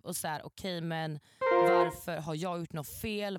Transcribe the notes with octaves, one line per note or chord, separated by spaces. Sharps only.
F4 A#4 C5